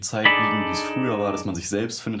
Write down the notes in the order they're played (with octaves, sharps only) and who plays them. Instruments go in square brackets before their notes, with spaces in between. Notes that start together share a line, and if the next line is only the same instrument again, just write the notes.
[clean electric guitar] D4 D#4 G#4 A4 D5 B5